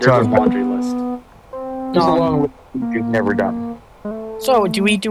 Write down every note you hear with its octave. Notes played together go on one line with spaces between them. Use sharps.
B3
C4
A#3
G#3
A3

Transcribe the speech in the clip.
there's Sounds a bad. laundry list. there's a Um, long list you've never done. So, do we do